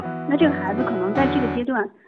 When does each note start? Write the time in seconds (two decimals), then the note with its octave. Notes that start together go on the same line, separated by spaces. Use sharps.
0.01 E3 B3 F#4
0.40 F#2 E3 B3 D4 F#4
0.78 B2 F#3 B3 E4
1.15 E2 D3 F#3 D4 F#4